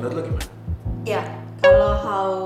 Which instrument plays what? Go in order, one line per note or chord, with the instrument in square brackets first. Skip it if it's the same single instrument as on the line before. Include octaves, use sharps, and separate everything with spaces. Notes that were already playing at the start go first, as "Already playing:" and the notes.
[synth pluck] C#5